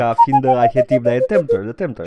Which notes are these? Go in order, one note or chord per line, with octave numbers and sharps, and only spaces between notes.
A#5
G#5
G5
F5
D#5
D#5
D5
C5
C5
A#4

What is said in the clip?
ca fiind uh, arhetip, dar e Tempter, de Tempter.